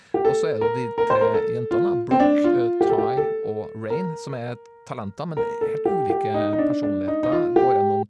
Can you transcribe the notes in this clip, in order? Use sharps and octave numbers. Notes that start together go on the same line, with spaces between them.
G4
A4
A#4
A#4
C5
A#4
A4
F4
C4
D4
F4
G4
A4
G4
A4
A#4
A#4
A4
G4
G4
D#4
D#4
D4
D4
D#4
D#4
F4
G4